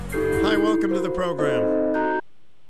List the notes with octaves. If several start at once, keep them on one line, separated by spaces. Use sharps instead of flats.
D#4 F4 G4 A4 G6 C7
E4
F4 F#4 A#4 C5
C4 D#4 F4 A4 C5 D#5
F#4 A#5 F#6 G6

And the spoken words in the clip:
Hi, welcome to the program.